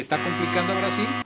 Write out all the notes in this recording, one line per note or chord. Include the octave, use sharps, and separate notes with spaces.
G#2 G#3 B3 F#4
F4
F#4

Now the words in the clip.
está complicando a Brasil,